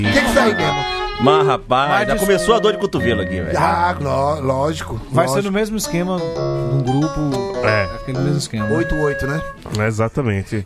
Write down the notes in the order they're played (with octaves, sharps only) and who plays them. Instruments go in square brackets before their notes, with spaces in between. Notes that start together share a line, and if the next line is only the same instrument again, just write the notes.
[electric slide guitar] G#2 A#3 D5 [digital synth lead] A6
[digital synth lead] F#4 [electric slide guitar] G#4
[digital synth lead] G4
[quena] D#5
[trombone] F3
[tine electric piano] F2 F#3 C#5 A#6
[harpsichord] D4
E3
C#2
G5
C#4
G3
B2
C#5
F2
[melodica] C#5